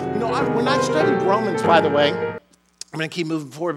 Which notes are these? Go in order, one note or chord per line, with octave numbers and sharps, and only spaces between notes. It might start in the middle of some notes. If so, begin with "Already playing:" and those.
Already playing: F2 C3 D#3 F#3 F#4 G#4
B4
C3 D#3 G3 B3 G#4 A#4
C5
B4
A#4
B2 F#3 A3 G4 A4
A4
G#2 F3 A#3 G#4 A#4
A#4